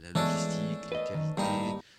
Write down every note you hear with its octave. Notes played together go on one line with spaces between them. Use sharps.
E3 G#3 A3 B3 C#4 D4
B4 D#5
D#3
G2 G3 A#3 D#4